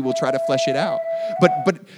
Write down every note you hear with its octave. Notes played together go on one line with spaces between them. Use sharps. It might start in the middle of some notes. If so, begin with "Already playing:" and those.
E5
F#5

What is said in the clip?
we'll try to flesh it out. But but